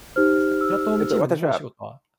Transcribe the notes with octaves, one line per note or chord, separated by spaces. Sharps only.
D#4 G4 C5 F6
E6